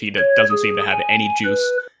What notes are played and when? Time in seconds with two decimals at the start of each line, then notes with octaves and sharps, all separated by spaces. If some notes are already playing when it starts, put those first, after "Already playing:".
0.19 C#5
0.51 G#4
0.91 G#5
1.45 B4